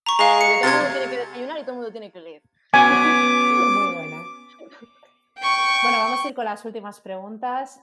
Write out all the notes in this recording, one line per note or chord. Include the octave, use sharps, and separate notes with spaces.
A#5 C#6
G#3 F5 A#5
C#7
C3 G#6 A6
B3 C#4 F#4 G#5 D6
G5 C#6